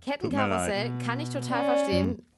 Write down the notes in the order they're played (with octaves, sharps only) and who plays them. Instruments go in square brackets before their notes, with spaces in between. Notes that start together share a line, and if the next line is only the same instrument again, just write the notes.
[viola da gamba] B2
[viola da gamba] C#4 [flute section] D5